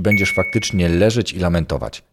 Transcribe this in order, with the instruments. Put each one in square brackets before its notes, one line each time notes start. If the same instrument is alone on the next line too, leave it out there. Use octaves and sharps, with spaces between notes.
[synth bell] C#7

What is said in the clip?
będziesz faktycznie leżeć i lamentować.